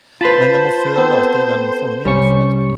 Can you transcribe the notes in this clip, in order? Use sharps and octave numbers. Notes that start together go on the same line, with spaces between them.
F4 B4 C5 A5 B5 C6
B3 C4 A4
C2 G3 C#4 C#6